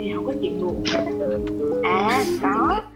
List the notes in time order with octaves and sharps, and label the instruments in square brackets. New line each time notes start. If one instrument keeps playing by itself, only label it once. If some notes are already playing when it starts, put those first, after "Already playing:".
Already playing: [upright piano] G#3 D4 G#4
G#2
D4
G#4
G#3
G#2
[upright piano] D4 [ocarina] E5
[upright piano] G#4
[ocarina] D5
[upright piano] G#3 [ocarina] C5
[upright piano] G#2
[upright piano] D4 [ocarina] A4
[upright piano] G#4 [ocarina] B4
[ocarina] A4
[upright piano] G#3
G#2
[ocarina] G#4
[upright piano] C4 [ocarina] F4
[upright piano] G#4
[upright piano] G#3 [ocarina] E4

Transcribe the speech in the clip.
thì không có chuyện buồn. À có.